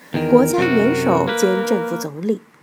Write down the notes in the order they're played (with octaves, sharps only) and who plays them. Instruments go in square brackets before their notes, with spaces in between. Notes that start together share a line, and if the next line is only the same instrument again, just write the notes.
[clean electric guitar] E2 D#3 [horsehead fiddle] A#4
[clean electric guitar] F#2 C3 F#4
[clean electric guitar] A#3 B4 [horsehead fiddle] A#4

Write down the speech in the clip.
国家元首兼政府总理，